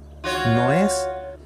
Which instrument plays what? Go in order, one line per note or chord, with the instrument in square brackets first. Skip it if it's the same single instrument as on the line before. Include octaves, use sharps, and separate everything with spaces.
[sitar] F4 F#4 C#5